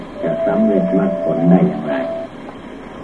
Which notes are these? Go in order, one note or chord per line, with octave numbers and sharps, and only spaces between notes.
D5
A4 E5
E5
F#4 E5
D5
A4 E5
D5
F#4 E5
F#5
F#4 F#5
D5 E5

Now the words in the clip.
จะสำเร็จมรรคผลได้อย่างไร